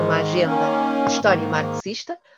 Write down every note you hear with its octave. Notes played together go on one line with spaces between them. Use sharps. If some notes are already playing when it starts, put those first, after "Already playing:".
Already playing: G#2 D#3 G#3
D#3 A#3 C#4
G#2 D#3 A#3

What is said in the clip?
uma agenda de História Marxista.